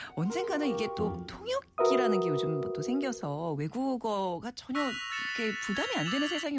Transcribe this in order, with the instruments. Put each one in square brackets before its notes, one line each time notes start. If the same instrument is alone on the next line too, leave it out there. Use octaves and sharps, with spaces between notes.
[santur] F#5
A#4 C6
F4 F#4 D6
G4 A#4 C#6
[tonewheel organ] F2
[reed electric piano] F#4 A#4 B4 E5 D#6
[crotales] C#6 E6 F#6 A#6 B6 F7
E6 F6 A6 C#7 E7
A6
G#6 A6 B6 F7 G7
D6 E6 A6 E7 F#7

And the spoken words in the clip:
언젠가는 이게 또 통역기라는 게 요즘 뭐또 생겨서 외국어가 전혀 이렇게 부담이 안 되는 세상이